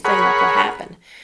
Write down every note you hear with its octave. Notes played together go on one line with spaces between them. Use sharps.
G#4 A#4 C#5 F#5 B5